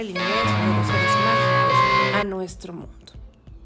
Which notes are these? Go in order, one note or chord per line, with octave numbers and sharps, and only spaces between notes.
A4 C#5
G#2
B1 C#5
G3 C5